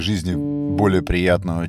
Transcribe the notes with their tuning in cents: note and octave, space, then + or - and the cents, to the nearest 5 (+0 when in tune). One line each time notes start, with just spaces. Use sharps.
D3 -25